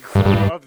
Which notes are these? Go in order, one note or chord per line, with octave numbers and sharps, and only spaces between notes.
G2
G2